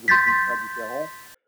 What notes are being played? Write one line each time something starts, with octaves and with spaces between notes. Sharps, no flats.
C6 G6 A6 B6